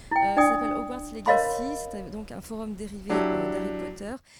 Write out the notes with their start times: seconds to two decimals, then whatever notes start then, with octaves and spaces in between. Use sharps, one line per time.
0.11 E4 G5
0.37 D4 D5 G5 D#6
1.26 A#4 C#5 D#5 F5 B5 C6
3.10 F#3 D4 E4 G4